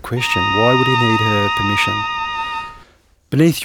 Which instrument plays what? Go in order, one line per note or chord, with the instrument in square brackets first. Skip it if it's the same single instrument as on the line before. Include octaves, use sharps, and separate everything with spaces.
[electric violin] A#5 D#6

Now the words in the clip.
question. Why would he need her permission? Beneath